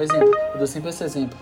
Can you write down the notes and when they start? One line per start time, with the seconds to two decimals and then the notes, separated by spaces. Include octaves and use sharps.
0.10 D#5
0.21 G#4
0.33 D#5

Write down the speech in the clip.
Exemplo, eu dou sempre esse exemplo.